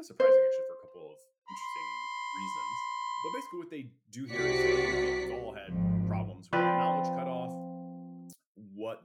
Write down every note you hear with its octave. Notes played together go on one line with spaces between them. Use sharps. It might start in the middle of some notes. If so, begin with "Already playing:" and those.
C5
B5 C6
C2 C3 F#4 D5 B6 C#7
G#1 F2
F3 C4 B4 D5